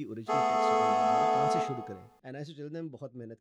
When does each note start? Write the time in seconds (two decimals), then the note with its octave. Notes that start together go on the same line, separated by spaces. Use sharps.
0.28 A3 B3 G#4 A4